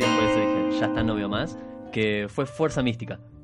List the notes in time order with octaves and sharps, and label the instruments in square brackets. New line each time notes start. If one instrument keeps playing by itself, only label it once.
[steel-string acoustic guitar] A#3 C4 D#4 B4 C5